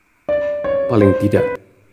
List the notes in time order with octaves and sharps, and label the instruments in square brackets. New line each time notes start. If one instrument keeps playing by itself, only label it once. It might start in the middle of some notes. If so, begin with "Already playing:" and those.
[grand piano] D5
C#5
C5
B4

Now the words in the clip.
Paling tidak,